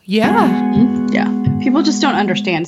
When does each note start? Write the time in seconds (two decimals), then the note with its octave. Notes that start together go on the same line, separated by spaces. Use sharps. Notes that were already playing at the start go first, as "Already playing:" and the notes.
0.24 G#3 B3 F#4 G#4 G#5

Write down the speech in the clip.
Yeah. Mm-hmm. Yeah. People just don't understand.